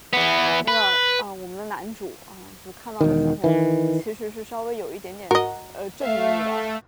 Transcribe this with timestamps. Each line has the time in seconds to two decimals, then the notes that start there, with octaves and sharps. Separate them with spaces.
0.13 E3 B3
0.68 B4
3.01 E1 D#3
3.44 D#3 E3
5.31 G#2 F#4 A#4 D#5 F#5
6.02 A3 E5 F5